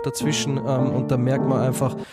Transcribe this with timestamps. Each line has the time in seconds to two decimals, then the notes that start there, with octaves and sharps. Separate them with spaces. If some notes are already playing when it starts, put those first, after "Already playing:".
Already playing: A#4
0.20 A#2 A3
0.78 D3 A3 D5
1.36 C3 D#3 F#3 A3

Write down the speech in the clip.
dazwischen ähm, und da merkt man einfach,